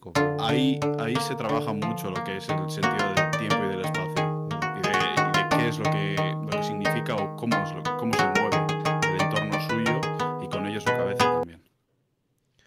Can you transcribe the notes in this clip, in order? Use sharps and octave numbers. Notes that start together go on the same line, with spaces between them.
D3 F4
D3
D3
A#3
D3
F3
A#3
D#3
A#3 F#4
F4
D#3 D#4
D5
A#3 D5
D#3
A#4
D#3 G#4
A#3
F#4
G#3 G#4
F#4
G#4
D#3 F#4
F4
D#3 D4
D#3
D#3
G#3
D#3 D#4
D#3
D#3 F4
B3
G#4
F#3 F#4
A#4
D#3 G#4
G#4
D#3 G#4
A#4
D#3 D5
D#5
D#3 D5
B4
D#3 A#4
G#4
B3
G#3
B2 B4
B3 G#4